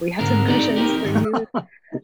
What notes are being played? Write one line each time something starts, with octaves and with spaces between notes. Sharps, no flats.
G#2 D3 G#3 C4 A#4
C4 D#4 G4 A4 D5
C4 D#4 G4 A#4
D#2 G#2